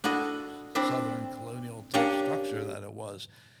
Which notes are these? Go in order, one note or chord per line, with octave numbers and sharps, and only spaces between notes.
D4 E4 F#4 A4 D#5
C4 D4 E4 D5 E5
A#3 C#4 D4 G4 D5